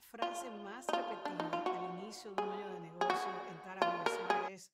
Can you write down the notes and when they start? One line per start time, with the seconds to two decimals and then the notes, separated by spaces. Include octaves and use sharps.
0.22 F4
0.89 D#4
0.93 F4
1.25 D4
1.40 D#4
1.53 F4
1.66 F#4
2.38 G#4
3.01 G#4
3.10 F#4
3.82 F4
4.06 A#4
4.30 G#4